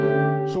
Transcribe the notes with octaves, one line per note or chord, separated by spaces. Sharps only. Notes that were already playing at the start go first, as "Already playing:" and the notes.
Already playing: D3 A3 C#4 G4